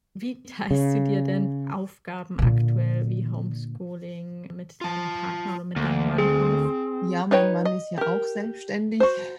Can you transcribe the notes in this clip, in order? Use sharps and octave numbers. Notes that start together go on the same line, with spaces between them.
C#3
A#2 D3
F4 A5
D2 A#3
C4 G#4
D#4 B4 C#5 G5
D#5
G4 A#4
F#4 C5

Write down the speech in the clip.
Wie teilst du dir denn Aufgaben aktuell wie Homeschooling mit deinem Partner oder mit deinem Mann auf? Ja, mein Mann ist ja auch selbstständig